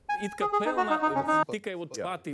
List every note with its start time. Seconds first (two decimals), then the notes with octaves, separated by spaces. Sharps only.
0.09 G#5
0.41 G#4
0.53 G#4
0.65 D#4
0.77 F#4
0.90 D#4
1.02 D#4
1.15 C#4
1.28 D#4